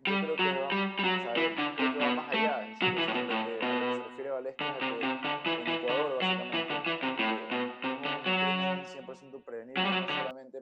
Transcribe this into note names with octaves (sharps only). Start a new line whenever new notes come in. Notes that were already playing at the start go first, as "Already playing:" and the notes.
G3
F#3
G3
G3
F#3
E3
D3
C3
B2
A3
F#3
E3
A2
B2
A2
B2
D3
C3
C3
D3
E3
E3
D3
F#3
E3
D3
E3
C3
A2
B2
C3
D3
F#3
F#3
G3
F#3
D3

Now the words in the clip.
yo creo que va, o sea, eh, creo que va más allá, es decir, este, lo que, a lo que se refiere Valesque es a que en Ecuador, básicamente, eh, es un crimen 100% prevenible, no solamente